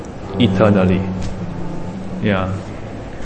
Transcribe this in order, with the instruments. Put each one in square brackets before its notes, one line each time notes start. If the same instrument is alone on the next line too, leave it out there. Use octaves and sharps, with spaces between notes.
[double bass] G2 F#3
D3 F3